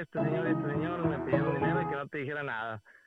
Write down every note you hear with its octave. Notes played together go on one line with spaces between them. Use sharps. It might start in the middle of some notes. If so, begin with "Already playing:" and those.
C#2 C#3 E3 E5
F#4
C#2 C#3 E3 D#4
E2 B2
E2 B2 E4
E2 C#3 E3 C#5
B4
E2 C#3 E3 G#4
G#4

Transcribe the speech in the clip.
Este señor y este señor me pidieron dinero y que no te dijera nada.